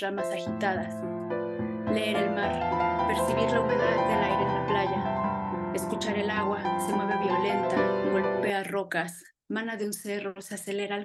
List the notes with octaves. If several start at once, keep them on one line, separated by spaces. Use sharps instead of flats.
F3 C5 E5
A2
A2
F3
F3 B4 D5
A2
A2 C5 E5
F3 D5 F5
E2 E5 G5
F5 A5
F3 B5
F5 A5
E2 G5 B5
C5 E5
C3
C5 E5
E2 C5
B4
D5
F3 C5
C6
G5 B5
E2 F5 A5
G5 B5
C3
G5 B5
F3 A5 C6
G5 B5
G2
E5 G5
C6
G2 G5 B5
F3
F3
G2
G2 A5 C6
F3 G5 B5
G3 G5 B5
G5 B5
B2
A5 C6
B2 F5 A5
C5 E5
G3 B4 D5
G3 C5
B4 D5
B2